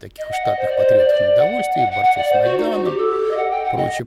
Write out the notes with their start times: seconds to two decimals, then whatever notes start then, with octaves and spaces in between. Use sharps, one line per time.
0.18 D#5
0.31 F#5
0.45 D#5
0.59 C5
0.68 D5
0.77 C5
0.98 D5
1.12 D5
1.39 F#5
1.74 D#5
1.78 F#5
1.92 F#5
2.05 F#5
2.17 D5
2.32 C5
2.45 F#4
2.57 D#4
2.71 F#4
2.84 G4
2.98 A4
3.11 G4
3.23 A4
3.31 D#5
3.37 F#5
3.51 G5
3.65 F#5
3.77 D#5